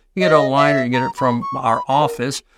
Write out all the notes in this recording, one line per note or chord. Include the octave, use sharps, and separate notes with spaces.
D#5
E5
A#5
B5
C#6
B5
A#5
A#4